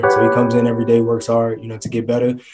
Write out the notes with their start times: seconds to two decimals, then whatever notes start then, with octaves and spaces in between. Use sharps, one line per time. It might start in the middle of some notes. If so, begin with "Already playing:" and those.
0.03 G4 B4 C#5 F#5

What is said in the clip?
And so he comes in every day, works hard. You know, to get better.